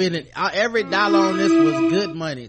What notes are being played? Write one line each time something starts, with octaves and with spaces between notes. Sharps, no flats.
E4 D#6